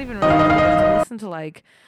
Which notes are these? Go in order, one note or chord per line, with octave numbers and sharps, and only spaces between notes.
G2 D#3 D#5
F5
D#5
F5
D#5
D#5